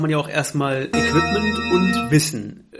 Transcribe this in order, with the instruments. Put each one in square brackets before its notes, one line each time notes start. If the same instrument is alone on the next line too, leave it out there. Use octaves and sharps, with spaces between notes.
[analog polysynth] E2 A#3 E6 A#6 D#7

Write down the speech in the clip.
man ja auch erstmal Equipment und Wissen.